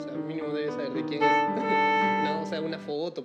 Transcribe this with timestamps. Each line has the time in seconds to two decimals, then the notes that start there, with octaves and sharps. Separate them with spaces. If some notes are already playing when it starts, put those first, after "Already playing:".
Already playing: D#3 D4
0.15 D#3
0.41 D4
0.68 B3
0.95 D#3
1.21 D4 A4
1.48 G3
1.62 A4
1.74 D4
2.01 G3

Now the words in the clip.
sea, mínimo debe saber de quién es, ¿no? O sea, una foto